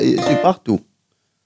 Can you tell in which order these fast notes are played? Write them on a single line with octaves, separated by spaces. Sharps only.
F4 D#5 D4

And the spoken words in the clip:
c'est partout.